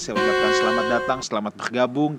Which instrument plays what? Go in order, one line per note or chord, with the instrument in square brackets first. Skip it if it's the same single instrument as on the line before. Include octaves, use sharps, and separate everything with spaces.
[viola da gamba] F#4 [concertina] C5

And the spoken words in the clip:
Saya ucapkan selamat datang, selamat bergabung.